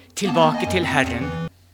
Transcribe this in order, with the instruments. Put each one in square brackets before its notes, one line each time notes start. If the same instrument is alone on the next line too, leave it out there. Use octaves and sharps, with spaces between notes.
[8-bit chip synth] A#3 B3 A5
D#5 G#5
F#2
C4 C#7
E2
E3